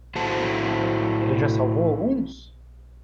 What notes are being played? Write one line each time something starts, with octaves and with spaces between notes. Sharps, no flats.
A2 A3 F#4 C5 A5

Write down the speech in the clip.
Ele já salvou alguns?